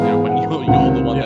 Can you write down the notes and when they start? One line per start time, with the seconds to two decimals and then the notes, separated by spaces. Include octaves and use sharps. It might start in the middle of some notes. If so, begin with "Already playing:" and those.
Already playing: G#2 E3 G#3 B3 F5
0.29 F#5
0.67 C#2 C3 D#3 F#5